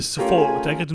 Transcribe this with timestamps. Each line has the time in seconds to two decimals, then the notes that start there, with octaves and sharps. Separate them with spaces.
0.18 A3 C#4 F4 G4 A#4 G5
0.37 G#4 G#5